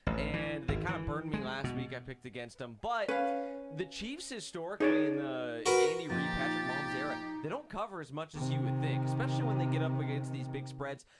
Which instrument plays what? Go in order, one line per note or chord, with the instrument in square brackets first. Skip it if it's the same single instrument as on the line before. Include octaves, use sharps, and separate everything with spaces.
[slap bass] A1
E3
G#1
E3
G#3
B2
[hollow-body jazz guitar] C#4 [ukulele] B4 F5
[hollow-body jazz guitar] D#4 C#5 D5 [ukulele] G#4
[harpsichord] F#4 A#4 B4
[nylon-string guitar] A#2 F3 [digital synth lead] D#4 [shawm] G4 [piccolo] A6
[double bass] C3 D#3